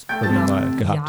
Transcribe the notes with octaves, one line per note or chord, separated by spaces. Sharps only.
A3 G5 G6
A5 A6
C3